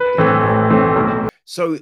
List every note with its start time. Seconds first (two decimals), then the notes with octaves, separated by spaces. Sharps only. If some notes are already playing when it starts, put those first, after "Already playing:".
Already playing: B4
0.18 A2 E3 A3 C4
0.43 A1
0.70 A2 E3 A3 C4
0.96 B1